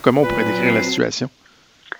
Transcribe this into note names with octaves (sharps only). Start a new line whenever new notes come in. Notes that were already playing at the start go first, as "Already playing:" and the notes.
A#2 F#3 C4 B4 A5
C7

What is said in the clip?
Comment on pourrait décrire la situation?